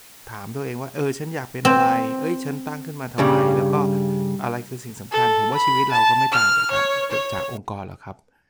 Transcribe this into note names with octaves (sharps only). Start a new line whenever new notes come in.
C4
G2 C#3 G3
A4
B5
A5
F6
C#5
C#5